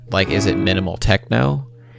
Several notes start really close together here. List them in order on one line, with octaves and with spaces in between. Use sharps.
F#4 G#4 C#4 E4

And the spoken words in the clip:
Like is it minimal techno?